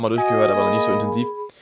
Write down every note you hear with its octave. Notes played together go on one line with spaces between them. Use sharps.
F#4 D#5 G#5
A#3 G#4 B5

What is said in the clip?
Mal durchgehört, aber noch nicht so intensiv.